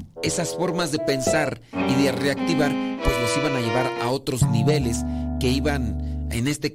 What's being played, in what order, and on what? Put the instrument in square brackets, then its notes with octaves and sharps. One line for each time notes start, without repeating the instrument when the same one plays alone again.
[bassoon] E2
E4
[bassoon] F2 [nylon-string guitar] E5
[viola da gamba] F#2 G3
G#3 C4
E4 B4 D5
F4 A#4
[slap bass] C#3 F3
D2 B3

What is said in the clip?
esas formas de pensar y de reactivar, pues los iban a llevar a otros niveles que iban, en este